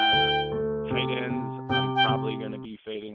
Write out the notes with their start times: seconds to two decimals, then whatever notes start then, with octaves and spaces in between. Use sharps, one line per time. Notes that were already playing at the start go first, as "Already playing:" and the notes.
Already playing: E4 G5
0.12 D2
0.52 A3
0.91 C3
1.30 C3
1.69 C3 G5
1.96 G5
2.08 C3